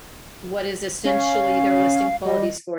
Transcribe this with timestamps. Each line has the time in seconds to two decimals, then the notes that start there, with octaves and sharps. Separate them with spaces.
1.05 C#4 F5
2.25 G3 D#5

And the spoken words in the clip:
what is essentially their listing quality score.